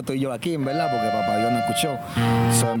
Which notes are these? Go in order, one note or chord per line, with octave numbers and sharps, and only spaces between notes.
D5 F5
A#2 A#4 G5